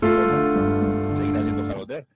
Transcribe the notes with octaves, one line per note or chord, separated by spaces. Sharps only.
A3 F4 A4
D3
G2
G2
D3
A3